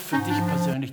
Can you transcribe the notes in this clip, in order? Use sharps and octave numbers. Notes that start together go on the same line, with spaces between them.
G#2 C#4 D#4
D4
F3
D4